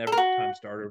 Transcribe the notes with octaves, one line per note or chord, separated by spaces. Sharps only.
A4
A#4
F#4